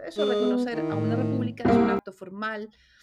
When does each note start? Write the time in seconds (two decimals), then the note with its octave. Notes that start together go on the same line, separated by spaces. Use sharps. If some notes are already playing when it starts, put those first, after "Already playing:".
0.17 G#3 D#5
0.40 B3
0.73 D#3 E4
0.92 A2
1.65 C2 A#3 E6